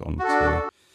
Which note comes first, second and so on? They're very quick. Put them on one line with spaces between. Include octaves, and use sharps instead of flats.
F#4 A4 D4